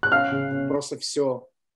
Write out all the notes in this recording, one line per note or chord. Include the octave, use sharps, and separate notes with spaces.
F#6
C#4 F5 F6
C#3
C#4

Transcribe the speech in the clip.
просто все